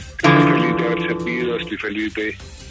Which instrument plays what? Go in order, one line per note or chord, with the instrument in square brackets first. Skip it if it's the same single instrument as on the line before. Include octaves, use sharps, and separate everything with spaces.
[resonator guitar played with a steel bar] D3 E3 F3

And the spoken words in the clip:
estoy feliz de haber servido, estoy feliz de